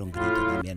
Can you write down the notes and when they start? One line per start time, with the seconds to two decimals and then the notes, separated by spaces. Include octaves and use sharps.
0.14 A2 F4
0.45 F#3